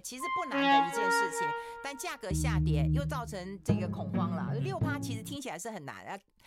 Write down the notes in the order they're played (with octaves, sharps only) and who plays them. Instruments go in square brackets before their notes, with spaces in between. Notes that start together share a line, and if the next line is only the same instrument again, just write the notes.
[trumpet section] C6
C#4
A#4
A#4
[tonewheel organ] D2 D#3
[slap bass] G#2 F3 G3 G#3
A2 F3 F#3 A#3
C#3
A2 F3 C#4